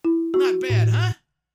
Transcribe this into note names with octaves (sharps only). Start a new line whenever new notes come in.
E4
F#4
A2